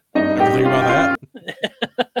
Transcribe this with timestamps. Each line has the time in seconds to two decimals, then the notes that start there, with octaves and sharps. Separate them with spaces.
0.15 G2 D#4 D#5
0.40 G4 G5
0.53 C#4
0.65 F4 F5
0.81 G5
0.89 C#4 F4 F5